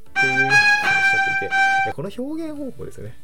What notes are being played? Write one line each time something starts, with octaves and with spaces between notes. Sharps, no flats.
G5
G#5
G5
G5